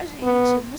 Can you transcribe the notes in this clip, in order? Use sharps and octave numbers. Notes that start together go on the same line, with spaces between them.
B3